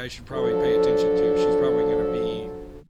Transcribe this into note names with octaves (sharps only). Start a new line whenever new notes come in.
F3 F#3 D4 A4